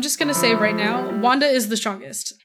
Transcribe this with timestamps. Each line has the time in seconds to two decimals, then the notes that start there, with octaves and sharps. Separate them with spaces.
0.20 D3 E4
0.35 F3
0.50 A3
0.65 F3
0.80 G3
0.94 G3
1.10 G3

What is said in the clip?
just gonna say right now, Wanda is the strongest.